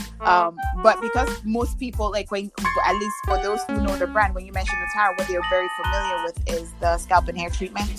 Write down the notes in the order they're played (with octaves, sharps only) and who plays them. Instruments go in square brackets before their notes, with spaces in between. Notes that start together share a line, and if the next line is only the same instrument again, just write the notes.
[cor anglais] A3
G5
F#4
A#4
[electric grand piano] C6 C#6 G#6 A6 C#7
G4 F#5
C#4
[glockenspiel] G#5 D6 A6 C#7 D#7
A5 D#6 A#6 F#7
A5 A#5 C6 F#6 D#7 G7
A#5 F#7